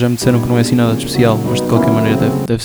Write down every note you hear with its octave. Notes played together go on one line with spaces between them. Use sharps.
A#2 G3 B3 D#4 G4
B2 G#3 B3 D4 F#4
C#3 F3 A#3 C#4
C#3 F#3 A#3 D#4
G3 B3 D#4 F#4 B4
D#3 F#3 A#3 C#4 E4
C#3 F#3 A3 C4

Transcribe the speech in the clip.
já me disseram que não é assim nada de especial, mas de qualquer maneira deve, deve